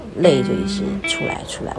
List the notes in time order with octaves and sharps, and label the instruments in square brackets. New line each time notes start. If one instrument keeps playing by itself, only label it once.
[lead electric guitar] G3
E4